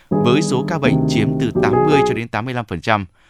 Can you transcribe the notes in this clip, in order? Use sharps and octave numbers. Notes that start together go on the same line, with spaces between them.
G1 G2 D#3 G#4
D2 C3 D#3
B1 B2 G4
G#4
G#4